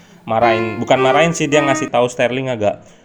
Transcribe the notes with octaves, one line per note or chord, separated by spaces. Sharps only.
F4
G4
D#4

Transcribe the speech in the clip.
marahin, bukan marahin sih dia ngasih tahu Sterling agak